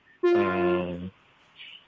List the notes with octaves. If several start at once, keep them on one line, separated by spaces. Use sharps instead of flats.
F4